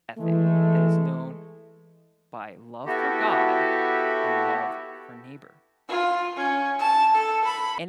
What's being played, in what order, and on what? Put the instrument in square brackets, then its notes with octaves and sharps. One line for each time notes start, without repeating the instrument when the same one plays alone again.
[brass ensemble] E3 G#3 A3
[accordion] B3 E4 F#4 G4 A4
[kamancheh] F4
C#4
A5
A4
B5